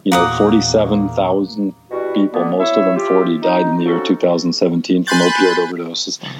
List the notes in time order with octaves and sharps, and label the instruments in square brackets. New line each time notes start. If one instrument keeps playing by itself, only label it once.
[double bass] E2 A#2 [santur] A#3 [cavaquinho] F#4 D6 D#6
[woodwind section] B2 G3 E4 F#4
D3 A#3 B3
E4 C#5 E5
F4 G4
D#4
F3 F#3 C4 C#4 F#4 A4
[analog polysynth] G#5 B5 C6 F#6 G6 A6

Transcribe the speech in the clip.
you know, forty-seven thousand people, most of them 40, died in the year 2017 from opioid overdoses.